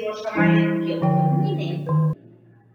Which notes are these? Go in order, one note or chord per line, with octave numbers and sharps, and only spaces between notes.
E3 G3 D4 E4
D3 F3 G5
D#3 B4